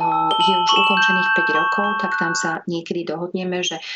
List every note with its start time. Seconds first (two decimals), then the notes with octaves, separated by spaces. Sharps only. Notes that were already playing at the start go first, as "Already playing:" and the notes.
Already playing: A5
0.12 E6
0.31 G7
0.40 A5 F#7
0.69 C#6 F#7
0.76 E7
0.84 F#7
0.97 G6
1.26 G6
1.55 C#6
1.84 C#6
2.12 F#6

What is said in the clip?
je už ukončených 5 rokov, tak tam sa niekedy dohodneme, že